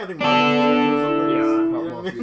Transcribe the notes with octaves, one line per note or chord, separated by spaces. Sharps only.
B3 D4 A4
E4